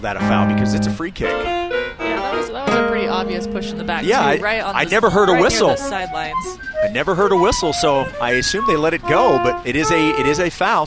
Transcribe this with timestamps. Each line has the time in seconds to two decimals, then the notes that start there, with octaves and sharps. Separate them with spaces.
0.19 G#2 G3
1.24 A#3 C4 D4 F4 A4
1.44 F4
1.71 B2 C4 A#4 B4
1.98 A#2 F#3 B3 E4
2.15 G3
2.31 B2 F4 G#4 A#4
2.67 G#3 A#3
5.02 F#5
5.16 G4
5.34 C#4
5.48 E4
5.63 C#5
5.78 C#4
5.93 F#5
6.07 F#5
6.31 C6
6.43 F#4
6.58 G6
6.74 D#5
7.20 A#4
7.35 B5
7.62 F5
7.92 C5
8.13 D5
8.30 G#6
8.57 C#6
9.05 F4
9.83 A4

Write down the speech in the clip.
that a foul because it's a free kick. Yeah, that was that was a pretty obvious push in the back. Yeah, too, I- right on. I the- never heard a right near whistle. the sidelines. I never heard a whistle, so I assume they let it go. But it is a it is a foul,